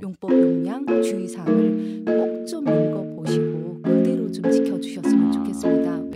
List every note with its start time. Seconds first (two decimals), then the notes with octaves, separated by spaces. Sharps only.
0.28 C4 F4 A4 C5
0.88 A#3 F4 A4 C#5
1.46 F#3 A3 D#4 A#4
2.07 A#3 F4 A4 D#5
2.66 D#3 A#3 D#4 A4 D#5
3.25 D#3 A#3 F4 A4
3.84 F3 A3 C#4 F#4 C5
4.44 A#3 C#4 A4 C5
5.04 A3 C#4 F4
5.63 A#3 C#4 F4 A4 D#5